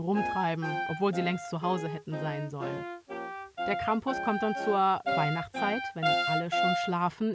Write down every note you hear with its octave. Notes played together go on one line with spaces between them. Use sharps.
A#2 G#3 C4 G#5
F3 C4 G5
F3 G#3 C4 F5
F3 A#3 C#4 G#4
F3 G#3 C4 D#4
F3 G#3 C#4 F4
F3 A#3 C#4 G4
F3 C4 F5
F3 G#3 C#4 G5
F3 G#3 C#4
C3 G3 C#4 F5
A#2 F3 C4 G5
F3 C4 F5
F3 C4 F5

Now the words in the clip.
rumtreiben, obwohl sie längst zu Hause hätten sein sollen. Der Krampus kommt dann zur Weihnachtszeit, wenn alle schon schlafen,